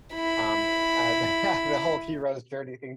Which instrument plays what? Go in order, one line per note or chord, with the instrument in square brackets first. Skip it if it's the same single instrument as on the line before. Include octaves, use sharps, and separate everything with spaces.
[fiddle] E4 B5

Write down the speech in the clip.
um, uh, the whole hero's journey thing.